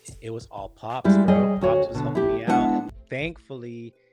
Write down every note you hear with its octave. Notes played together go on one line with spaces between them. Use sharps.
G3 G#3 E4 F4 G4
G3 G#4 C#5 D#5 G#5
D2 F#4 C#5
B2 D3
E4 G4
G#3 B3 D4 E4 C#5 F#5